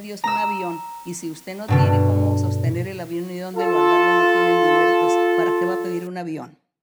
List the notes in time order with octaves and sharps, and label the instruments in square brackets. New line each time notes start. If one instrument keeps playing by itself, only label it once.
[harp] A#5 E6
G2 B2 D3
[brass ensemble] F4 A4